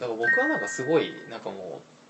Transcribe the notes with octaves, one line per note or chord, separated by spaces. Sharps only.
G6 A#6